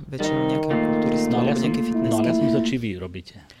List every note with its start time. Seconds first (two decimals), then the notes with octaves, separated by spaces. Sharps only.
0.20 D#3 G3 D#4
0.70 A3 A#3 F4
1.94 E4